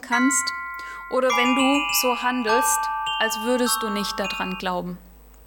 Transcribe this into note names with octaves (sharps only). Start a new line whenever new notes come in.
C6 F6 B6 C#7
G#5 B5 D6 C7 D7
D#7 F7
E7 F#7
D#7 F7
E7 F#7
A5 D6 G6
F7 G7
C#6 E6 G6
D#7 F7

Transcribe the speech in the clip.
kannst oder wenn du so handelst, als würdest du nicht daran glauben.